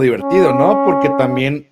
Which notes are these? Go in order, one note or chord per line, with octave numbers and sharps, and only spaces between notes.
C#4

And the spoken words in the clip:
divertido, ¿no? Porque también